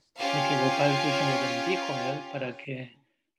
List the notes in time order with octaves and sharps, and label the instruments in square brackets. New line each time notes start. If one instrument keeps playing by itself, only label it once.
[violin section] C#4 F4 G4 F5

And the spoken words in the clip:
de que Gopal Krishna lo bendijo a él para que